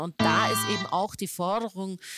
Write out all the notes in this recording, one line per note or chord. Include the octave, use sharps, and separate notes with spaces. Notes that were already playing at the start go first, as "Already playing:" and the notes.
A2 G4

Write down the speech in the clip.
Und da ist eben auch die Forderung